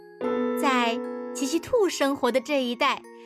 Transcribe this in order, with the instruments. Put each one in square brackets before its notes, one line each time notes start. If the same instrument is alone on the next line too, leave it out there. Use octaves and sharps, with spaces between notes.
[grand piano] B3 A4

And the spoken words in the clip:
在奇奇兔生活的这一带。